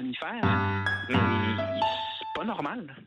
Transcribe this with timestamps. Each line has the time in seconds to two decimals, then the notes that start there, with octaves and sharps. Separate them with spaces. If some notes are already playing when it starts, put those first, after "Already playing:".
0.43 G2
0.86 G#6
1.14 G2
1.58 E5
1.82 A5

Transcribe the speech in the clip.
m'y faire. Mais c'est pas normal.